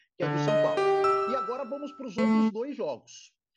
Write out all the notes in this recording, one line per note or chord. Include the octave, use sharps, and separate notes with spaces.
D3
D#5
G4
E6
A3